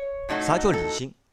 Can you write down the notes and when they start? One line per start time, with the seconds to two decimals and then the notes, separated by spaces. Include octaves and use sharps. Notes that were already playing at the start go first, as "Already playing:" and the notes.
Already playing: C#5
0.29 A2 F#3 A3 D#4 F#4
0.73 A4